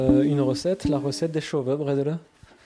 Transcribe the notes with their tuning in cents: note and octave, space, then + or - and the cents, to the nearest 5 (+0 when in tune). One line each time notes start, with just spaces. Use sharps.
D4 -20
D4 -10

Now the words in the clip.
une recette, la recette des chauves bredela.